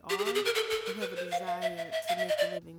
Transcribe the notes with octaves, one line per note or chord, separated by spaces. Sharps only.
G4
G#4
G4
G#4
A#4
A4
A4
A#4
B4
C5
F5
F5
E5
E5
E5
F5
E5
D#5
D5